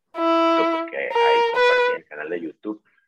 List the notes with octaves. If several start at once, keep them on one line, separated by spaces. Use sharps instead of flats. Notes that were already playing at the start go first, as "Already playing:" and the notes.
E4
A#4
B4